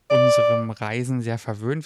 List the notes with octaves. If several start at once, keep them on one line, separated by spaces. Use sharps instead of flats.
D5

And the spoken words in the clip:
unserem Reisen sehr verwöhnt.